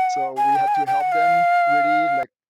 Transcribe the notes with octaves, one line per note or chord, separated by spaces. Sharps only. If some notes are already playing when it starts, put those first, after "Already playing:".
Already playing: F#5
G#5
G5
G#5
G5
G5
F#5
F5